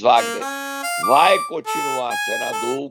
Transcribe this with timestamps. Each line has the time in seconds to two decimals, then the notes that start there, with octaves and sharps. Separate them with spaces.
0.16 A#3
0.41 C#4
0.83 F5
1.03 D6
1.67 A4
2.10 G#5
2.52 A4